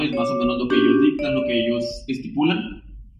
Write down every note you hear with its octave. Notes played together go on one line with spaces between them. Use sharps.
C#5 D6
C#4 D4 F#4 G4
D5